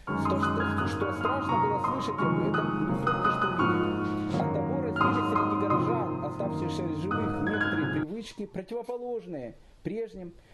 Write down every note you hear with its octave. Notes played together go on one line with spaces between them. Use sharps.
F#2 D#3 G#3 C#6 F6
C6 D#6
D#6 F#6
F6 G#6
G#2 F#3 A#3 D#6 F#6
C#6 F6
F6
C6 D#6
C3 F#3 A#3 A#5 C#6
C6 D#6
F2 C3 D#3 G#3 C#6 F6
D#6 F#6
C3 F#3 A#3
D#6 F#6
D#6 F#6
D#6 F#6
G#2 F3 A#3 C#6 F6
F#2 D#3 F#3 A#3
F6
G#2 F#3 A#3 C6 D#6
C6 D#6
C3 F3 A#3 C6 D#6
F#2 D#3 A#3
G#2 F#3 A#3 D#6 F#6
G#6
F#6
F6 G#6
C3 F3 G#3